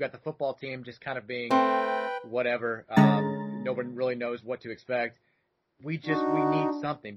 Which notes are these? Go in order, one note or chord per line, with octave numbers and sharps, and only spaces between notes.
A3 C4 B4 G5
D3 G#3 C#4 A#5 A6
D4 D#4 F#4